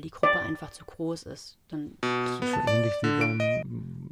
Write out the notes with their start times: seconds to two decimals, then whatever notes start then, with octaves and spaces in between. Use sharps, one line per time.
0.23 D5
2.03 B2
2.42 B3
2.53 A5
2.67 D5
3.04 D3
3.21 D7
3.40 D#5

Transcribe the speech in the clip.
die Gruppe einfach zu groß ist. Dann das ist so ähnlich wie beim